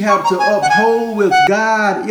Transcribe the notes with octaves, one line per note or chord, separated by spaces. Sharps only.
C#6
A#5
G#5
F#5
G#5
F#5